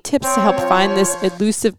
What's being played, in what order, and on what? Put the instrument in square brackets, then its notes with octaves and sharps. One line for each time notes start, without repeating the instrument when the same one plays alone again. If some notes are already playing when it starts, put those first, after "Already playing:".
[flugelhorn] C4 [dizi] C#5
[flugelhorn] F3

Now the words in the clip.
tips to help find this elusive